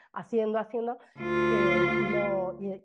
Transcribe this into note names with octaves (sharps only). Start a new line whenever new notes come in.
D2 F4